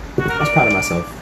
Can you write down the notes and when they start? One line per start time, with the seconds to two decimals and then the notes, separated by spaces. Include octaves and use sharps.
0.19 F#4
0.29 A#4
0.39 D5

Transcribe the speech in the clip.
I was proud of myself.